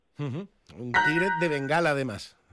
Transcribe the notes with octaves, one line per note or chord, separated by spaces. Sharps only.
A#5 F#6 G6 A#6 B6